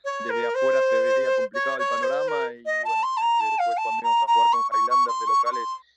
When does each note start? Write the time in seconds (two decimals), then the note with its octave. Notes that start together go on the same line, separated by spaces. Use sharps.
0.04 C#5
0.30 A#4
0.54 C5
1.54 C#5
1.78 C#5
2.03 C5
2.28 A#4
2.65 D#5
2.84 A5
3.03 C6
3.17 A5
3.22 A#5
3.40 A5
3.59 F5
3.77 A5
4.03 A#5
4.27 A#5
4.53 C#6
4.71 C#6
4.90 C#6
5.08 C6
5.27 C#6
5.45 C#6
5.52 C6